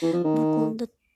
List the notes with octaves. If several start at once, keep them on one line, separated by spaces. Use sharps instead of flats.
E3
F3
D#3